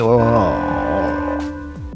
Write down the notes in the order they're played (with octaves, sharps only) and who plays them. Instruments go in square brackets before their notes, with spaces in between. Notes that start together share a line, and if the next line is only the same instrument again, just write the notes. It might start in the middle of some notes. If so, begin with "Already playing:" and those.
[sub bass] D2 [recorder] D4 [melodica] B4 C5